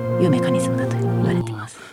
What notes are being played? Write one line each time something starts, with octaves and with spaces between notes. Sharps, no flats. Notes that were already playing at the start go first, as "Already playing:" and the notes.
Already playing: A#2 C5
F3
C4
A#2
A#2 G4
F3 G4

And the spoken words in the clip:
いうメカニズムだという言われています。